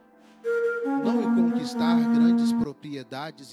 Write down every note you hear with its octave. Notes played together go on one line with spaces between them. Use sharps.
A#4
A#4
C#4
A#3
B3
A#3
B3
A#3
A#3
A#3